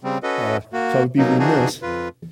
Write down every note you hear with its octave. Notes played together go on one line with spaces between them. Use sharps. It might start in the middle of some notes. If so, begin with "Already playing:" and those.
C#3 G3 C4
C#4 F#4 A4 B4 D#5
A#3 F#4
B2 F#3 A#3 D#4
E3 F3 D4 D#4 F#4 G#4
F2 F4 B4